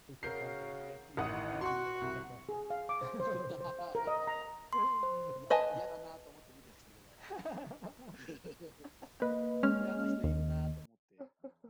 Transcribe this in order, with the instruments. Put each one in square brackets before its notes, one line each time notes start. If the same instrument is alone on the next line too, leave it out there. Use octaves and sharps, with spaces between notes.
[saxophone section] C#3 F#4 [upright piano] A#4 G6 C7
[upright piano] A1 F#5 D#6 [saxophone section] D#3 E4
[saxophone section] F#4 [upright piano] C6 C#6
[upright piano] C2
[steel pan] G#4
F5
D6
C5
C5
C5
F5
A#4
D#5
A#5
[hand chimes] C6
C5
[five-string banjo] B4 D#5 G#5 A5
[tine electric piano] A#3 D#5 [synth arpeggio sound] B4
[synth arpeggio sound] G#3 C#4 F6
D#2